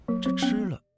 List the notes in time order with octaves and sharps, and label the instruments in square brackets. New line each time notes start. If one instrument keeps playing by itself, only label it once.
[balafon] F#3 [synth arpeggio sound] A#3
[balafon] F#3 [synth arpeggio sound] C4
[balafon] B3 [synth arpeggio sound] C#4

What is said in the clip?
这吃了